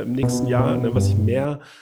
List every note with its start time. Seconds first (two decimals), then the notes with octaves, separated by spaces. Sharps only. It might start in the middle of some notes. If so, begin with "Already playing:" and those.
0.23 B2
0.59 B2
0.96 G2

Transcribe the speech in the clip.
im nächsten Jahr, ne, was ich mehr